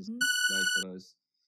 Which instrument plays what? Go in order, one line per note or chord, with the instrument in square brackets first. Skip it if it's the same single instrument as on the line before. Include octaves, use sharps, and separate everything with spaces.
[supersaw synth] F#6